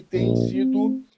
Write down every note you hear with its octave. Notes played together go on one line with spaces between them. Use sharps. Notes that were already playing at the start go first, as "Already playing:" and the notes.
A#1
C4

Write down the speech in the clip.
tem sido